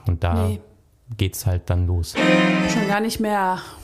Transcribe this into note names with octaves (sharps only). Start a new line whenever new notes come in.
E3 F#3 C4 D#4 F4
E3 A4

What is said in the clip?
Und da nee. es halt dann los. Schon gar nicht mehr